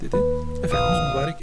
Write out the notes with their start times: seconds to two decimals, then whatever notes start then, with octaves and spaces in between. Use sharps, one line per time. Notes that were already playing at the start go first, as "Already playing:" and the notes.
0.13 D#2 B4
0.71 A#1 F5 D#6